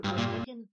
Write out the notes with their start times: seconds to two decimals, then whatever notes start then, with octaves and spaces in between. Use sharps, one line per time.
0.04 G2
0.18 A#2